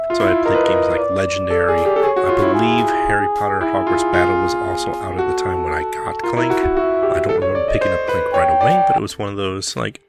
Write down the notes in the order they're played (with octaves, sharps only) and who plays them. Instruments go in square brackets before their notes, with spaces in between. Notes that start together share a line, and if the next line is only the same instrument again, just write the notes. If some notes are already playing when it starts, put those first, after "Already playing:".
Already playing: [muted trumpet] E5
[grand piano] F4
E4
F4
[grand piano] A#4 [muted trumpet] D#5
[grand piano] B4
A#4
[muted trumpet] D5
[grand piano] A4
G#4
G4
A4
[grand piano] G#4 [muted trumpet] C#5
[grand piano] F#4
F4
E4
[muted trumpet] G#4
[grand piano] E4 [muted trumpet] G#4
[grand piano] F4
F4
[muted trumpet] G#4
[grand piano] F#4 [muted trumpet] A4
[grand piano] F4 [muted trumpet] A#4
[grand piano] E4
F#4
F#4
[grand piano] F#4 [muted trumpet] E5
[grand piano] G4
A4
C#5
D5
D#5
C5
B4
[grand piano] C#5 [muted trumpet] G5
[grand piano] D5